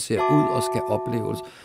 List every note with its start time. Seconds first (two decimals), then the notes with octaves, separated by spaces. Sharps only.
0.17 F#4 E5 A5 D6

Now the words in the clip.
ser ud og skal opleves.